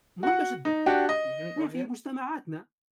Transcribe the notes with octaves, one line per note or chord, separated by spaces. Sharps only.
F#4 F#5
D#4
D4 F#4 G4
D#5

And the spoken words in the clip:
مهمة جدا. في مجتمعاتنا